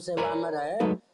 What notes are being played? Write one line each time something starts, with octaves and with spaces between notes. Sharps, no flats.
A#4 C#5 D5 G#5 A#5 B5
F#3 G#3 A3 D#4 A4 B4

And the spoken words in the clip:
सेवा में रहे।